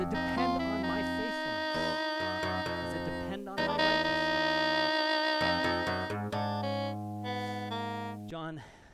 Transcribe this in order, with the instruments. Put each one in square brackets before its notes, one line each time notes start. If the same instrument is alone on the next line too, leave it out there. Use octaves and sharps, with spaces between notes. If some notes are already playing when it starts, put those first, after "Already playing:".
Already playing: [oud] F2
[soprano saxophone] D#4
F4
E4
D#4
[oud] E2
F#2
F#2
F2
[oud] E2 [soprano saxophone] D#4
[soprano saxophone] D4
D#4
D#4
[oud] F2
F2
F#2
G#2
[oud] G#2 [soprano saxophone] D4
[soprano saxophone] C#4
B3
A#3